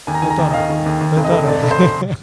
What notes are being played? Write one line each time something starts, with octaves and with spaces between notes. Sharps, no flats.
D#2 G#5
A#5
D#3 G#5
A#5
D#2
D#5
D#3 F5
D#3
D#2
D#2
F1
D#5
F1
F1 D5
F1
C5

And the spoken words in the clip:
to je to, ne. To je to, ne.